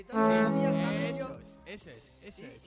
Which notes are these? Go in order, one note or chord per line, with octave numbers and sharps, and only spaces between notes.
E3 G#3 A3 C#4